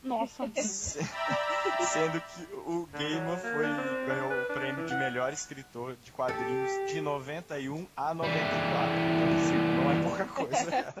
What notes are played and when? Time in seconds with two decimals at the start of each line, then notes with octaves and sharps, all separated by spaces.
1.11 D5 E5 G5 A#5 B5 E6
2.94 D3
3.13 F#3
3.43 A#3
3.63 D4
3.78 C4
4.10 D4
4.30 B4
4.49 D4
4.77 E3
4.90 F#5
6.28 G4 A4
8.23 E3 G3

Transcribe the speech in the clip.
Nossa. se- sendo que o Gaiman foi ganhou o prêmio de melhor escritor de quadrinhos de 91 a 94. Então assim, não é pouca coisa.